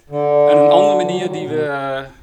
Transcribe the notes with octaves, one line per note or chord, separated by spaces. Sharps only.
D3
E3
F#3
G3
F#3
A2
B2